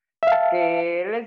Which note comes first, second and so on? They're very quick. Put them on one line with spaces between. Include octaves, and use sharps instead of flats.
E5 F5 A5